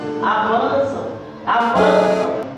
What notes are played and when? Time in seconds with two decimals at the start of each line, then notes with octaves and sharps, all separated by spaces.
1.60 A#3
1.75 F#3 G#4 A4 D#5 E5 G#5